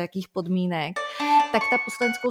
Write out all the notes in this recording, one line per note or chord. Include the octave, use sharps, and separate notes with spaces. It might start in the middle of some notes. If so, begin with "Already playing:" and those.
D5
D4
D5
C#6
F#5